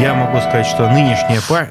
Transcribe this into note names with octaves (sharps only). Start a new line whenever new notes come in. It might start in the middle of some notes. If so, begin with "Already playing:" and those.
Already playing: A2 E3 G3 B3 D5 E5
F#5
E5
F#5
E5
F#5
E5
F#5
E5